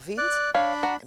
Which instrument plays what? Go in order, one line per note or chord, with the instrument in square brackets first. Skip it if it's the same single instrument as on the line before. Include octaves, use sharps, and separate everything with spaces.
[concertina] D5 F#6
[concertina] D4 B5 [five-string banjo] C#5 F5
[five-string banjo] F#4 A#5